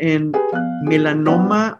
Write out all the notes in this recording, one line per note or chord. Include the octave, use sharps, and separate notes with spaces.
G4 G#4 B4
F3 B3 F5 F#6
F4 G#4
F#3 B3 D4 C5 D5 G5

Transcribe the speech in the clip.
en melanoma